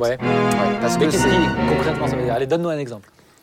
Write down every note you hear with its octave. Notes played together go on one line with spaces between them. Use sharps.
B2 E3 G#3 F5
F3 A#3 F4
C2 B2 A#5 F#6
D#2 C3 F#3 A#4
D#2 C3